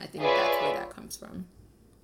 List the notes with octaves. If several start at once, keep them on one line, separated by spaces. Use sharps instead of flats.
F4 G#4 B4 C#5 D5 E5